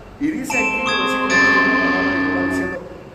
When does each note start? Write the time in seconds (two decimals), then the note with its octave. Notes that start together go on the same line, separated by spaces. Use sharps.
0.50 G#3 C4 A5 C6 D7 E7
0.86 C#6 D#6 G#6
1.30 F#2 A6 D7